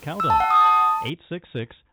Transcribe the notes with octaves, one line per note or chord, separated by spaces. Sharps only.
E6
A5
F#5
D#6
A5